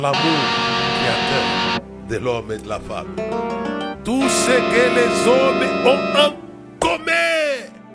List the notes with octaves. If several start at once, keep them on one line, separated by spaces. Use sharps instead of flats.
F#3 A#3
A3
A#3
C#5
D4
G5
F#2 G3 A3 F4 D#5 E5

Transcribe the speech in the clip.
l'amour créateur de l'homme et de la femme. Tout ce que les hommes ont en commun,